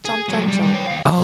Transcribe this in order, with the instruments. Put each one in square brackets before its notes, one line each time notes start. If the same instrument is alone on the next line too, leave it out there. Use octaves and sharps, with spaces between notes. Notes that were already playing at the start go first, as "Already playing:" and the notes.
[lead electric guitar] G#4
F#3 G#3
G3
G3 B4
C#5 G5
D#2 F5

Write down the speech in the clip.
점점점. Oh